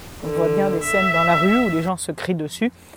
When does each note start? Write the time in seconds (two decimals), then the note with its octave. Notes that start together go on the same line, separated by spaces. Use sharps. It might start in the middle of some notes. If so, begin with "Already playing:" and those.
0.22 D3
0.83 E5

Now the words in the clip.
On voit bien des scènes dans la rue où les gens se crient dessus